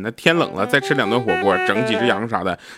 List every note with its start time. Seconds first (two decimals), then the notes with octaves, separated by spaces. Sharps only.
0.34 G3
0.57 B3
0.81 G4
1.05 G4
1.28 F#4
1.42 G4
1.52 F#4
1.75 A3
1.93 A3
1.99 G3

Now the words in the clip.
那天冷了，再吃两顿火锅，整几只羊啥的，